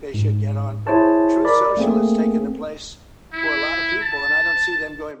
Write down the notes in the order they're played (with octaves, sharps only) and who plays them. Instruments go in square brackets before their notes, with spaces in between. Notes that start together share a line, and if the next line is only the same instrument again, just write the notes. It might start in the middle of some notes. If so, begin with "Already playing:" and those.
[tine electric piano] G#2
E4 G#4 C5 C#5 A5
A#4 D5 B5
A3 A#3 C4 G#4
[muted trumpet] E4
A5